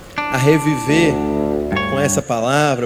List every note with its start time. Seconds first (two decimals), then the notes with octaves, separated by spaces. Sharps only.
0.18 D4
0.87 D2
1.72 G2 C#5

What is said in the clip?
a reviver com essa palavra.